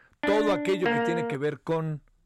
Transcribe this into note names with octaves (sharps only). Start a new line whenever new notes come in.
D4
A#3